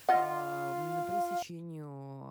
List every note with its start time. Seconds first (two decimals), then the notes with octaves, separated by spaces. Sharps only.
0.09 F4 D#5 F#5